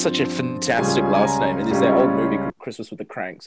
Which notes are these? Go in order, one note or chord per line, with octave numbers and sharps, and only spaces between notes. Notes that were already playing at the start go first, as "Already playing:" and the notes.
Already playing: G2 F3 C4 F4
C#2 C#3 G3 C#4 F4 G#5
G#5
A#5
C#2 C#3 G3 C#4 F4